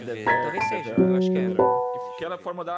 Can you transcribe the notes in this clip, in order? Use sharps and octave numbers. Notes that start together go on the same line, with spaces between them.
A#5 G#6 A6 B6
A5 D7
F#3
B4 F#5 A5